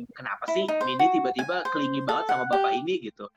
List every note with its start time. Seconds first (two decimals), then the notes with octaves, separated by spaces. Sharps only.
0.48 E4
0.68 D#4
0.81 C5
0.99 F#4
1.39 G#5
1.65 C5
2.09 A4
2.29 F#5
2.53 G4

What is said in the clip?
kenapa sih Minnie tiba-tiba kelingi banget sama bapak ini gitu.